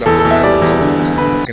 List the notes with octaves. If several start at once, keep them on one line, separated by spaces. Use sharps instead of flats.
E2 A4
A4
E2
E5
G3 D5
E2
D3
E2
D3 B4